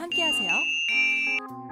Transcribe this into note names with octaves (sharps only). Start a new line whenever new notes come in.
F7
E7
D7